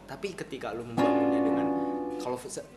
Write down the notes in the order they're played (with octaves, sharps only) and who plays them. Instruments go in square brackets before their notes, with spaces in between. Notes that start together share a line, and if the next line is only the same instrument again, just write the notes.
[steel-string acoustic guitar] B3 C#4 D4 F4 F#4